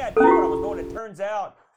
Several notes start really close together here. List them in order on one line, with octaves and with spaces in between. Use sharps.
A4 C#4 E4 F4 G4